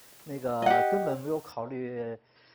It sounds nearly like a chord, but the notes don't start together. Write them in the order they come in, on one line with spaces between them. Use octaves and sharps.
D#5 F#5 G4